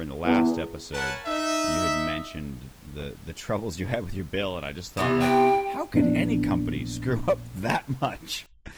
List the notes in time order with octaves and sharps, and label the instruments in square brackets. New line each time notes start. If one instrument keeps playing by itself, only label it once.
[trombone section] E2
[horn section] A#4 B4 C#5 F#5 G#5 A5
D#4 E5
[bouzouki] C3 E3 B3
[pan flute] G5
[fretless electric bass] A#1 E2 C4 D4